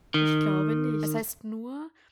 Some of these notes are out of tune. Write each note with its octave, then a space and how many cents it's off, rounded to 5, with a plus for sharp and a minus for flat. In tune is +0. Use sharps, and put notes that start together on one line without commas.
D#3 -20